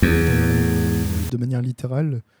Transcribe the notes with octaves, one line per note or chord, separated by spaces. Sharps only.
E2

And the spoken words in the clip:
euh, de manière littérale